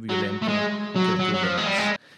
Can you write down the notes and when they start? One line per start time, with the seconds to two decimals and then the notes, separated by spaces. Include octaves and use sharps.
0.09 F#3
0.42 A3
0.48 G#3
0.96 F#3
1.19 F#3
1.34 F#3
1.43 F3
1.57 G#3
1.66 G3
1.78 G#3